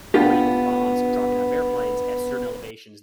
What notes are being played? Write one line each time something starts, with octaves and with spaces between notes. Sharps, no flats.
B3 D4 F4 G4